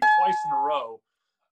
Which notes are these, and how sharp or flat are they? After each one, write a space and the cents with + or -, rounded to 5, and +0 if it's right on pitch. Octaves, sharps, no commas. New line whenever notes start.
G#5 +45